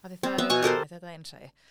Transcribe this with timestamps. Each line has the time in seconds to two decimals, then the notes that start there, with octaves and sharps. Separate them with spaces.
0.23 C4
0.38 B3 E5
0.50 B2 G#5 C#6
0.63 G4 A4 A#4 C5